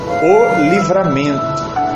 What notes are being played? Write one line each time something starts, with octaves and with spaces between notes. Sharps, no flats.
C#3 F5
F#3